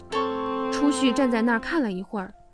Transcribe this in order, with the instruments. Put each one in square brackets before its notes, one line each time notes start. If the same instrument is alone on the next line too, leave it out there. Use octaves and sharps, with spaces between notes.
[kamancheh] C4 [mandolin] A4 C#5